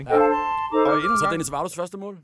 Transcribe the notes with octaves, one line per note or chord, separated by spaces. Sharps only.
D4 A4 C5 D#5 G5
F5 A5
A5 C6
D#4 A4 C5 A#5 D6
D6 F6
D6 F6